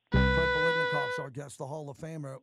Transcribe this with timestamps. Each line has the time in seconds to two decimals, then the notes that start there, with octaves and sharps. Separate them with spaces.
0.13 C2 C3 G3 C4 B4